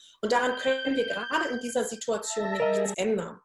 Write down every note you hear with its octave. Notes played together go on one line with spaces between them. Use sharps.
G6
E5 A5 A#6
G3 G#4 A#4 D#5